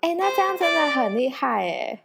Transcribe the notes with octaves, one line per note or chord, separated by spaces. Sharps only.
C5
D5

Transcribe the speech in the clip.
哎，那这样真的很厉害哎！